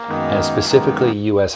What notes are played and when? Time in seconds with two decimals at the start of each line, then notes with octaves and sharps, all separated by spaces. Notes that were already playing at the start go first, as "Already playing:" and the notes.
Already playing: A#3
0.08 F#2 D#3 G#3 B3 D#4
0.68 F#2 D#3 G#3 A#3 B3 D#4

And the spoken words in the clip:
and specifically U.S.